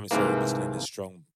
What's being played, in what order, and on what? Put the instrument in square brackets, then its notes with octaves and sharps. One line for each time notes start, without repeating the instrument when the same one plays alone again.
[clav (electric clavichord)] C2 G#2 E3 A#3